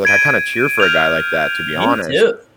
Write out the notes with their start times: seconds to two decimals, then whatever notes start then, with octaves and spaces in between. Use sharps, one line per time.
0.05 G#6 D7 D#7
0.80 F6 G6 G#6 F7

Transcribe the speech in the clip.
Like I kind of cheer for a guy like that, to be Me honest too.